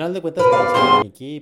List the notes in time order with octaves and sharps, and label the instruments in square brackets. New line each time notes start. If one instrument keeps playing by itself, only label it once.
[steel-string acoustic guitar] A#4 B4
D5 F5
[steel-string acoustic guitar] E2 G2 G#4 [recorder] C6